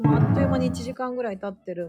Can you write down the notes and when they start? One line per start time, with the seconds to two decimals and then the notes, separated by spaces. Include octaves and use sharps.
0.04 D3
0.12 E2
0.20 A2
0.28 F#2
0.36 F2